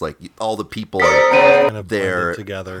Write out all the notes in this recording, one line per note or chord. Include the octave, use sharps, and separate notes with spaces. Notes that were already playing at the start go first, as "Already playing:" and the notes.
A4 A#4 C5 D5 D#6 B6
C#3 B3 C4 A#5 D#7